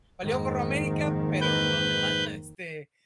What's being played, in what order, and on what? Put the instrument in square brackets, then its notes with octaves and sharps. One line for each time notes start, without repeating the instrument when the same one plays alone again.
[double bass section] F2 D#3 A#3 [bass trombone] G#2
[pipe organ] B4 G6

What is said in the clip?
valió gorro América, pero los demás, este,